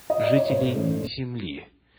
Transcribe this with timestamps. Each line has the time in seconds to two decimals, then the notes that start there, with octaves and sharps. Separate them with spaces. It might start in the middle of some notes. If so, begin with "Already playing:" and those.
0.10 D#5
0.23 D5
0.37 C#5
0.50 A2 C5
0.74 E3 A3 C#4